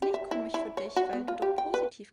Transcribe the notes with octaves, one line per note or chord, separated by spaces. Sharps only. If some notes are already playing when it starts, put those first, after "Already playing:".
G4
E5
E4
E4
C#5
F#4
B3
F4
G4
G5
B4